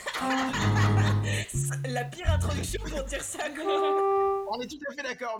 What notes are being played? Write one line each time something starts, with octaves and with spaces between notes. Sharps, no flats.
C4
G1 G#2
C#3 F4
B1 F2
G1
G4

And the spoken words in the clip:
un moment donné, la pire introduction pour dire ça. on est tout à fait d'accord.